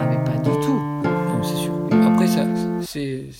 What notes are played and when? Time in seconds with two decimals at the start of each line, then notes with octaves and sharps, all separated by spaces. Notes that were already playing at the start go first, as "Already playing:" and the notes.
Already playing: C3 D#3
0.46 D3
1.04 D3 F3
1.91 F3 A3